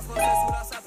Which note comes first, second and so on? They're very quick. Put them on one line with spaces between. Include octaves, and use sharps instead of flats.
E5 G5 G#5 A#5